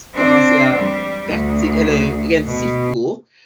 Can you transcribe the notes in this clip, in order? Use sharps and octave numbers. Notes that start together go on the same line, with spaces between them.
C4 D4
G3
D2
B2